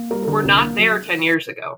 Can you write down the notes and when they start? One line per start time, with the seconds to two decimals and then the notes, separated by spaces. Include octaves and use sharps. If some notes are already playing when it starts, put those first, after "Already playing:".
Already playing: A#3
0.10 G3 A#4
0.22 A4
0.27 D3 A#4
0.44 C2
0.60 A#3
0.77 F#3